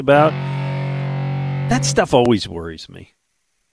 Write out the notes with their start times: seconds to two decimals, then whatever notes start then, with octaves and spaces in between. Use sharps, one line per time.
0.15 C#3 F#3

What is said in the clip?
about. That stuff always worries me.